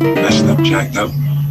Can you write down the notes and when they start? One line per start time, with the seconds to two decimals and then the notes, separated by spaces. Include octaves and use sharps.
0.01 E4 A#4
0.15 D4 G4 A#4 D#5
0.29 A2 G3 A3 D#4
0.58 E4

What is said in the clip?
messed up, jacked up.